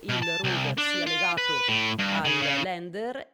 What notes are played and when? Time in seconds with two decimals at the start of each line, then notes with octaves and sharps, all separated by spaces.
0.10 B2
0.23 A5
0.44 C2
0.78 D4
1.07 F4
1.38 B4
1.68 A2
1.99 G2
2.25 C#3
2.42 C#3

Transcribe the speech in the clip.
il rover sia legato al lander